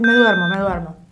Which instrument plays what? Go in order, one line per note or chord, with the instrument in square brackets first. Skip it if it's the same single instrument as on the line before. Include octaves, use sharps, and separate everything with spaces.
[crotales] G6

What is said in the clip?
Me duermo, me duermo.